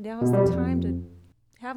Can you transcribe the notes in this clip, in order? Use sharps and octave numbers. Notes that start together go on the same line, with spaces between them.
B2
G3
F2